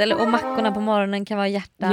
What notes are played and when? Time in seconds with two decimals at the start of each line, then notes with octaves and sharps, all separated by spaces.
0.10 E4
0.18 D#5
0.25 A4
0.33 D#4
0.41 C4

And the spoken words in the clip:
Eller, och mackorna på morgonen kan vara hjärtan.